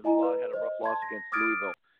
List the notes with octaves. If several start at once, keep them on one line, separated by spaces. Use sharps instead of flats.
E4 D#5 G#5 A#5
B4
C5 D#5
A5 C6 G#6
A#6
D6 D#6 F6 G#6 A6 D7